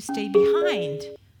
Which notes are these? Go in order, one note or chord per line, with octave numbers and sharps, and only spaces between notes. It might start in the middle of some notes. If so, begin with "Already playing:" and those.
C#4
G#4
D5